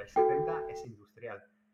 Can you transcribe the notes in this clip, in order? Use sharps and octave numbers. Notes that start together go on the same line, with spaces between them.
F#4 A4 G5